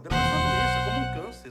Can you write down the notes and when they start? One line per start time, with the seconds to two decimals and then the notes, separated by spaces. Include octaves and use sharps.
0.11 E1 D#2 C5 F#5
0.52 B1